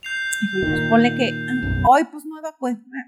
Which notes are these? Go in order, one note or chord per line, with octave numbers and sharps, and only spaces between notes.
G6 C7 F7
A#2 D#3
B1 F#2